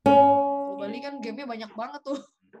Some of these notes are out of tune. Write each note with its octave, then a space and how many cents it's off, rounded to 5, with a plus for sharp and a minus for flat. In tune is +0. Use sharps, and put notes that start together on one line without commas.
C#4 +20